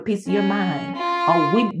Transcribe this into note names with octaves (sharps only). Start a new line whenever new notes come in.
C#4
F4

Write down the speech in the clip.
piece of your mind. Oh, we